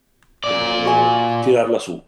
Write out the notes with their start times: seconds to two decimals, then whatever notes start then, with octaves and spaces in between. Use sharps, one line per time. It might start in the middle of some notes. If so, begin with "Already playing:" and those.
0.44 A#2 D5
0.85 F#4 G#5